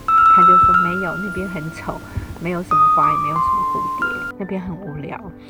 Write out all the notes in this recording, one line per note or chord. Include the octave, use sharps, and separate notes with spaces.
E6
F6
E6
E6
F6
D#6
D6
C6
F6